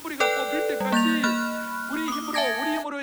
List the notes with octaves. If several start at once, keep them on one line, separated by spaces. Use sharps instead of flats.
A4 B4 D5 G5 F#6
G3
A#3 G6 A6 F7
A#3 B5 F6 F#6
D6 D#6
E5 G#5 A5 G#6 A#6